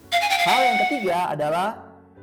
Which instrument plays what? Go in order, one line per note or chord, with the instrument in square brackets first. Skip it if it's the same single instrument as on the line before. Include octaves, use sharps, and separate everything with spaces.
[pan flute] F5
G#5
G5
F5
F#5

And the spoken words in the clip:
Hal yang ketiga adalah